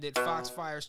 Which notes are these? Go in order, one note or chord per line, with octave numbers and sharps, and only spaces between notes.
B2